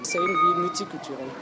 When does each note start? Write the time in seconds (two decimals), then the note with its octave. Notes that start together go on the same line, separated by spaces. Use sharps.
0.09 D7
0.18 D#6
0.26 C#7
0.35 D#6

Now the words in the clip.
C'est une ville multiculturelle.